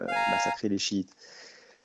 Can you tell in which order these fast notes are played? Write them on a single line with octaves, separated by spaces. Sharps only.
F5 G#5 A#5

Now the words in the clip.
massacrer les chiites.